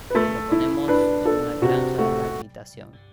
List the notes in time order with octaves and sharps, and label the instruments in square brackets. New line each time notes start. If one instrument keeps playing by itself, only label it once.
[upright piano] B4
[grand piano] A3 [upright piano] A4
[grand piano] E4
[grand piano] D4 [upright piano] B4
[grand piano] D4 [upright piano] A4
[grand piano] C3 [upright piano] F#4
[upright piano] A3 [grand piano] F#4